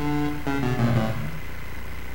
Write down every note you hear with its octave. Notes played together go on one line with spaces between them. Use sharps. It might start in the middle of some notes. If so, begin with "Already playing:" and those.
Already playing: D3
C#3
B2
A#2
A2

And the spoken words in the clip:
어,